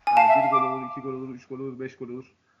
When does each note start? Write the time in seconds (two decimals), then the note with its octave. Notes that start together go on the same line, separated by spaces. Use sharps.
0.07 G#5
0.17 F5 A5
0.28 E5
0.41 F5
0.52 D6